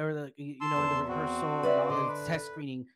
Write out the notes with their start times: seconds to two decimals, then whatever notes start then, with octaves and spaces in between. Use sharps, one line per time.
0.61 A5 C6 E6
0.76 E2 A#4
1.08 C4 F#4
1.63 B4 D5 E5
1.90 D3 C5 D5 D#5
2.08 B4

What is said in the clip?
or the, you know, in the rehearsal and all the test screening